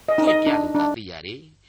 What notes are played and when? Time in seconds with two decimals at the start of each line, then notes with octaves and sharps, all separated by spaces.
0.09 D#5
0.18 D#4
0.27 D#5
0.46 D4
0.75 D4